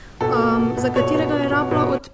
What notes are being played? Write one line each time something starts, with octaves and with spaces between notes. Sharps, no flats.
B2 A4
B2
B2
B2
B2 C#5
B2
B2
B2
B2